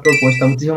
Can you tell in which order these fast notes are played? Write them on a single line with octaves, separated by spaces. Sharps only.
B6 E7 D7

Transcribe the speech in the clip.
propuesta muchísimo